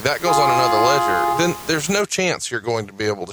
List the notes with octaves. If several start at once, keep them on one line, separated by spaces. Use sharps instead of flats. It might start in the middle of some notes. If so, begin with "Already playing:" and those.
F4 G#4